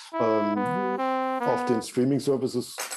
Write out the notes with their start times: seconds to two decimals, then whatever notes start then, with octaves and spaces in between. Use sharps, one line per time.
0.13 E4
0.56 B3
0.98 C4
1.40 B3